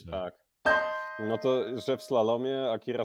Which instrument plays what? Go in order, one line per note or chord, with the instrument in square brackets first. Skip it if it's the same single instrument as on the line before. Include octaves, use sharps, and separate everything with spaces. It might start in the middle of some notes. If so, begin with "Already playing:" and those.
[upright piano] D#5 G6 [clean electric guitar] A5 C6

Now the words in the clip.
tak. No to, że w slalomie Akira